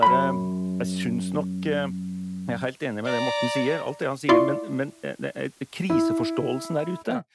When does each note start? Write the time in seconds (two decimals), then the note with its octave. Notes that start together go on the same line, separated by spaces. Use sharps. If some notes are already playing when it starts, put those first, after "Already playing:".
0.03 F#2 B5
3.05 D5 A#5
4.29 E4 F4 D5 C6 C#6
5.90 E4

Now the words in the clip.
derre Jeg syns nok eh, jeg er helt enig med det Morten sier, alt det han sier, men, men eh, kriseforståelsen der ute